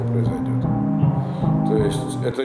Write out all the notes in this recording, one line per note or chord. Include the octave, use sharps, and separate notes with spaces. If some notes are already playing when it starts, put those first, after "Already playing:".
Already playing: A#2 A#3
B2 G3 C4
D#3 G#3 C#4
C3 D#3 F#3
D#3 G#3 C4
B2 G3 B3 D4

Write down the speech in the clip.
и произойдет. То есть это